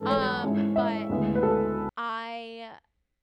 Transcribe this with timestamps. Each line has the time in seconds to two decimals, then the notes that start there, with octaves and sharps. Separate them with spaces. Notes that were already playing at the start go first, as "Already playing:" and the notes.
Already playing: G#2 E3 G#3 C#4 E4 A4 B4
0.09 C#5
0.44 G#2 G#3 C#4 E4
0.76 E5
1.09 D2 C#3 G#3 B3 E4
1.35 B4
1.43 A4